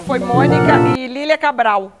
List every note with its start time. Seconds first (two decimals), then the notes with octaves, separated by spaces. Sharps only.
0.07 F#3 C4
0.21 D5
0.33 C3 F3 C#4 D4 A4
0.49 A#2 F3 A#4 D5 F#5
0.66 D4 F4 A4 E5
0.78 A#2